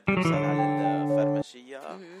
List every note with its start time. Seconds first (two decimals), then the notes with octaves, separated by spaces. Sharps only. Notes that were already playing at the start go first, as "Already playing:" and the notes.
0.08 G3
0.17 F#3
0.25 E3
0.33 D3 C#5
0.58 G5
0.84 G5
1.10 C#5